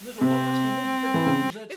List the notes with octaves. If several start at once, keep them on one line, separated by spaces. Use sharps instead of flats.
C3 C4
E3
C#3